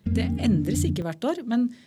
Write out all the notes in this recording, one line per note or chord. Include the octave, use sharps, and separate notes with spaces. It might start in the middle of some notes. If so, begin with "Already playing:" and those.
F2 A#3
C4
D3 A#3
D3
F2